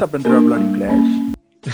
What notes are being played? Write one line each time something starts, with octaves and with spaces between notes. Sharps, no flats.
A#3 D4 A#4
G3
A#3 C#4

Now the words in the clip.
aprender a hablar inglés?